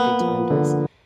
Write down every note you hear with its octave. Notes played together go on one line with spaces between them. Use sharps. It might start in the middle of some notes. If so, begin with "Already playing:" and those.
Already playing: A#3 B3
F3
D3